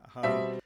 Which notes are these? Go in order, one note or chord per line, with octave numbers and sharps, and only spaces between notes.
B2 G3 C4 E5